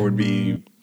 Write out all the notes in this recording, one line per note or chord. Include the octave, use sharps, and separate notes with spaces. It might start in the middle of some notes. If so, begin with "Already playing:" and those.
Already playing: A#2 G3
A#3 D4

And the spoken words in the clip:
would be